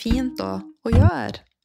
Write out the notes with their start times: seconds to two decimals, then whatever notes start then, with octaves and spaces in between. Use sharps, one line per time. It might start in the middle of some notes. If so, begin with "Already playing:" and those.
0.11 D#4
0.92 F2 G#2